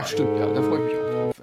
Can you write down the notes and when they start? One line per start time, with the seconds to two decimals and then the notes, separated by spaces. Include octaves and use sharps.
0.10 G#2 A4
0.57 D#4
1.05 B2